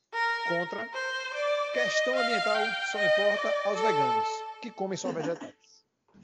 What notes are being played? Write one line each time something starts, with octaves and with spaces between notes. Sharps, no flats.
A#4
C5
D5
D#5
F5
G5
D#5
D5
A4